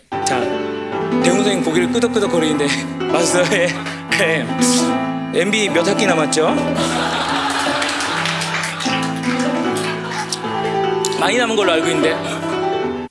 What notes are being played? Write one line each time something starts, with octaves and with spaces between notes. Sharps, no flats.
G2 D3 G4
G4
F#4
D4
A3
G2 E3 G3
A3
B3
C4
E2 B2
B3
C4
F#2 E3
F#4
E4
D4
F#2 E3 D4
A2 E3
C4
B3
E4
A2 E3 C4
A2 E3 D4
E4
D4
C4
C4
E2 C3 E3 C4
D4
D4
E4
F#2 D3
D4
G2 E3
A2 E3 C4
B3
C4
D4
E4
A2 E3 F#4
A2 E3 A4
G4
A4
G4
F#4
F#2 D3
E4
E4
F#4
E4
G2 E3 D4
E4
F#4
G4
A4
E2 D3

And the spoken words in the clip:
자, 대웅 선생님 고개를 끄덕끄덕 거리는데 맞았어요? 예. 예. MB 몇 학기 남았죠? 많이 남은 걸로 알고 있는데.